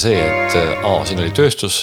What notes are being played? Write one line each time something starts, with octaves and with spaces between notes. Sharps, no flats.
G2 D#4 F4 C#5 F5
G2 D#4